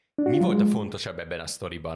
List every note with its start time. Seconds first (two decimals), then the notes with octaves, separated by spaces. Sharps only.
0.18 D4
0.26 F#4
0.34 F4
0.41 F#3
0.49 G#3